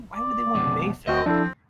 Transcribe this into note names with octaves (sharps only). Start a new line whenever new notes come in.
D5
F2 B2
D2 C4 F#4 D#5 G5
F3 C4 D4 E4 A4